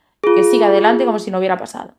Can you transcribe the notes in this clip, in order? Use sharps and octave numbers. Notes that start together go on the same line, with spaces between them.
F4 G#4